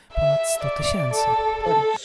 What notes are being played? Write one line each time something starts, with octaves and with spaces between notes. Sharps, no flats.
E5
D5
A4
A4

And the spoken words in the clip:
ponad 100 tysięcy. Tak.